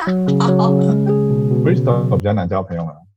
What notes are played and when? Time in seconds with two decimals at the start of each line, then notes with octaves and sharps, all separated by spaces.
0.07 F#3
0.28 C#3
0.48 F#3
0.69 C#3
0.88 G#3
1.09 G#4
1.30 B2
1.51 B2
1.72 C#3
1.92 F#3